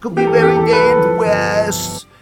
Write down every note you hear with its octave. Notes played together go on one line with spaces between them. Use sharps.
E3
G4
A4
E2
G4
E3 A4
B4
C2
A4
F3
G1